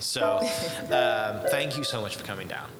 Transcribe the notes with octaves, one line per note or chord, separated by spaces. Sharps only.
D4 B4 E5 A5 C6 D#6
F4 A4 D#5 E5 F#5
A4 C5 C#5 F5
D6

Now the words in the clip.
So um, thank you so much for coming down.